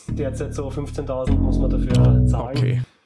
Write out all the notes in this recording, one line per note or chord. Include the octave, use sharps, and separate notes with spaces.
D1
F1 C#4
B1 G#2
B2